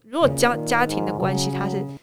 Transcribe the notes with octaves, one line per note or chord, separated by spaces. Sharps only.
A#2 C#3
D#3
G#2
C#3 F#3
F#3